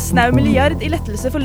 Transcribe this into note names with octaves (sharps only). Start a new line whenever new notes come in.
F3
E2
B2
A3
F2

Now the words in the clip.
snau milliard i lettelse for